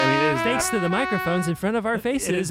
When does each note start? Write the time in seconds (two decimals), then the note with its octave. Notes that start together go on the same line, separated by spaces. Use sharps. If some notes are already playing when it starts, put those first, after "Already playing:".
Already playing: D#4
0.35 E4
0.62 F#4
0.91 F#4